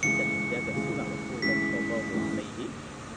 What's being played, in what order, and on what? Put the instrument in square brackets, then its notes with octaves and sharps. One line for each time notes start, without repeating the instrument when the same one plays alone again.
[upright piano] C#3 E3 G#3 [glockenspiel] C#7
[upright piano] C#3 E3 G#3
[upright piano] A2 E3 G#3 C#4 [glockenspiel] B6
[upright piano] A2 E3 G#3 C#4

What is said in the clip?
dan menjaga sunnah Rasulullah Shallallahu Alaihi